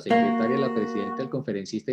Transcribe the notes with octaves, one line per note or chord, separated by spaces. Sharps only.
A#3 F#4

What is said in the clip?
secretaria, la presidenta, el conferencista